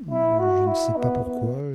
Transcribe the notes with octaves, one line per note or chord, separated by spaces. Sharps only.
E4
F#4
E4
B3
B3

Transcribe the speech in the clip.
Euh, je ne sais pas pourquoi.